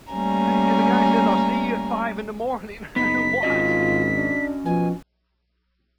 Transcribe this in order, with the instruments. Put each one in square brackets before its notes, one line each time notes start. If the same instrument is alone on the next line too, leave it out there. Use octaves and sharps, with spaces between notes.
[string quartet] G3 A3 A#3 C#4 G#5 A#5
[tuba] F#1 [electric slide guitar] B3 [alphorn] D#4 [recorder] B6
[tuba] G#1 [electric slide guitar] C#4 F#4 D#5 [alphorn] F4
[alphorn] D4
[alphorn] B2 [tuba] F3 [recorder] G#5